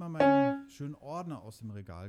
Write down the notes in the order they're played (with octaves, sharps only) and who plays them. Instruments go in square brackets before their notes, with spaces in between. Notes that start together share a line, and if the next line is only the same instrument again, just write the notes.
[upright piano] C#4